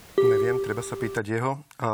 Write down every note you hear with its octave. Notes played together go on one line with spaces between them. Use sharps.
G4